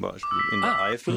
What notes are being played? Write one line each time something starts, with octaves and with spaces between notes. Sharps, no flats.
D6
E6
B6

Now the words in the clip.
Beispiel. In der ah, Eifel